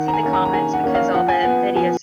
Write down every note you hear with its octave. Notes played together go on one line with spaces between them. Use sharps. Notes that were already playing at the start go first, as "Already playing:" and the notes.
Already playing: D#3 F#5
A#5
G#5
A#3 C#4
A#5
A#5
D#3 G#5
F#5
A#3 C#4
F5
F3 F#5
G#5
B3 F#5
F3 G#5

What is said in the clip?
see the comments because all the videos